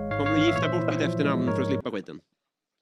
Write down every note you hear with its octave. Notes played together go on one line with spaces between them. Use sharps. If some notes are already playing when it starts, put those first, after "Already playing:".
Already playing: G#1 G#3 C#5 F5
G#2 C#5 F5
C#5 F5
E3
F5
E5
A#2 C#5
C5 E5
E4
F3
G#3
G#2 A#4 C#5